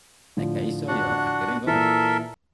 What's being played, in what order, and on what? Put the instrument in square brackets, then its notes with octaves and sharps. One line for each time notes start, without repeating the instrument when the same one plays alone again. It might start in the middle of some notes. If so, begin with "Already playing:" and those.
[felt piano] A2 D3 F3
[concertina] D4 F#4 F#5
[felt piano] A#2 E3 [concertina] A4 A#4 E5